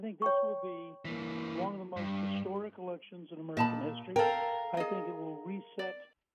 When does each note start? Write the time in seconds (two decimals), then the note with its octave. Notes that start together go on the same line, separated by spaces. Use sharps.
0.22 C#5 G5 C#6
1.05 E3 A#3
1.97 G2
3.57 A#2 D#5 A5 B5
4.16 A4 A#4 F5 G5
4.77 G#4 D#5
5.79 D5